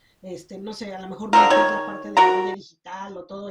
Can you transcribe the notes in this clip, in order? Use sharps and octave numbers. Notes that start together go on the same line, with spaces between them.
D3 F3 C4 A#4
D#3 C#5
F#4 A#4 A#5